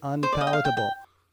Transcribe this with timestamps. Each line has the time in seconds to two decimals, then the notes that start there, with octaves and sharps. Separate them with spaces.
0.23 C5
0.32 D5
0.41 D#5
0.47 G5
0.53 F5
0.65 G5
0.77 G5